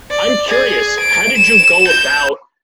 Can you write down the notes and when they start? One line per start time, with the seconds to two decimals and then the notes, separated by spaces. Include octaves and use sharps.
0.11 D5
0.48 G#4
1.00 D7
1.38 E7
1.88 G6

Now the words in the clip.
I'm curious, how did you go about